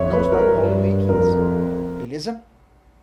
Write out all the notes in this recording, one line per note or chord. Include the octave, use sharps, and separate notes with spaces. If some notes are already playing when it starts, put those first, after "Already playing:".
Already playing: F2 C#5 E5
B4
A#4
G2
F2 A#4